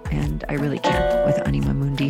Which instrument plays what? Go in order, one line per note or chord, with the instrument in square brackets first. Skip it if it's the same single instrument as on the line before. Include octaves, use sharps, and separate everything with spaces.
[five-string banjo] F3 F#4 [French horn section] D5